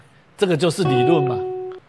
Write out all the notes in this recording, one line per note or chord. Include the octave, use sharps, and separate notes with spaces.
F#4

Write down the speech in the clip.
这个就是理论嘛。